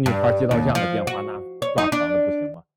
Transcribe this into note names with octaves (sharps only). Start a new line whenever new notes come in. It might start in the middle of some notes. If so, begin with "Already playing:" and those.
G2
D#2
F3
F#4
C#5
D#4
D4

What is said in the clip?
女孩接到这样的电话，那。抓狂的不行吗？